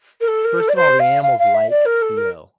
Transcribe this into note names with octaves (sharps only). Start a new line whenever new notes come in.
A#4
A4
A#4
A4
D5
C5
F5
F5
F5
E5
D5
A#4
A4
A#4